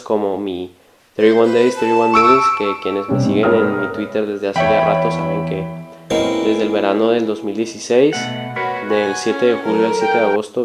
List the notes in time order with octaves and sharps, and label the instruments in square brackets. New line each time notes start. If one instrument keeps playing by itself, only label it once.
[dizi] C5
B4
A5
[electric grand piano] C#6 E6 D7
[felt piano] C3 G3 C#4
G#2
A#4 B4 C#5 D#6 F6
[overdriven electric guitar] E2 [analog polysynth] C#5 B5 [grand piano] E5 G5
[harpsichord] E3 G#3 A#3 C4 C#4 F#4
[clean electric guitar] B2 A3 F#5
[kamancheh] F#4 [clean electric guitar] A#4 B4 C#5
[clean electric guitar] F#4 [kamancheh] G#5
[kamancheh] C#4
[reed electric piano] F#3 A4 [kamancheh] A#4
[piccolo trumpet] G5